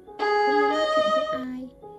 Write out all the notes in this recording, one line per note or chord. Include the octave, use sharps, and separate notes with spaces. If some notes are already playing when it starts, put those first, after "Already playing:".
G#4
D#5